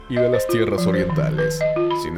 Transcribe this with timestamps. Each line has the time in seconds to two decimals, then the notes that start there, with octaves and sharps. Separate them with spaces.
0.17 D#5
0.34 C5
0.49 F4
0.78 F3
0.94 C5
1.10 D#3
1.38 B4
1.61 D#5
1.76 F4
1.91 B5